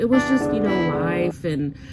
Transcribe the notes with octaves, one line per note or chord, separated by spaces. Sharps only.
E2 D4
D3 G#3 D4
E2 E4
D3 G#3 D4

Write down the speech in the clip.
it, was just you know life and